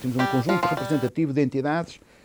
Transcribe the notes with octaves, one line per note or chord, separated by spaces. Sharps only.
G3 G4
F3 F4
F3 F4
G3